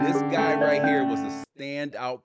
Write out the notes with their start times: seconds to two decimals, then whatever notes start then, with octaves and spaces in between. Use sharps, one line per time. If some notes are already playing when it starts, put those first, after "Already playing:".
Already playing: D3 C#4
0.15 G#4
0.37 A3 C#4
0.61 D5
0.84 C#4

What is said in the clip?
this guy right here was a standout